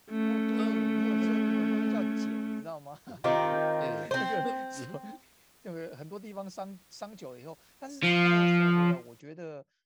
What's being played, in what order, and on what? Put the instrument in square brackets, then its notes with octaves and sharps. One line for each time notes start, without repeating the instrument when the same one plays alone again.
[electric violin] A3 C#4
[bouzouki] D#3 C4 F4 G4
C4 C5
[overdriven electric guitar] F3